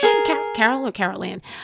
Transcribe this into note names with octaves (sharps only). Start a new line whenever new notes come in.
G#4 A#4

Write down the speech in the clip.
Carol, Carol or Carol Ann.